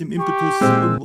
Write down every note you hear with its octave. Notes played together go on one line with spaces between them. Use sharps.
G4 C#6
A#2 G#3 C4 E6